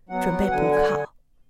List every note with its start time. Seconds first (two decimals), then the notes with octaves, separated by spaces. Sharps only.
0.09 F#3 B3 F#5
0.51 D3 G#5
0.72 G#5